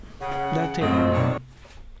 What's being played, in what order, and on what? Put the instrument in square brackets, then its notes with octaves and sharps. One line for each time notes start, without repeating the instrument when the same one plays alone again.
[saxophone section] C#3 [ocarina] F#5
[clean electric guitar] F#2 A3 C4 [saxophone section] F3 F#3 F4 [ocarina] D#5
[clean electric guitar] B1 [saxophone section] D#3 D4 C#5